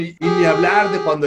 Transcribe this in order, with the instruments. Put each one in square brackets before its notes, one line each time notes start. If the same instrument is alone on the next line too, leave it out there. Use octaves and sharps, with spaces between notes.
[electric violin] G4 G#4